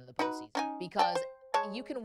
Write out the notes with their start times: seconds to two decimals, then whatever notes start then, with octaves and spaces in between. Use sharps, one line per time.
0.19 D#4 F#4 B4
0.55 C#4 D#4 G#5
0.99 D5 G5 A5
1.15 C5
1.54 G#3 C#5 A5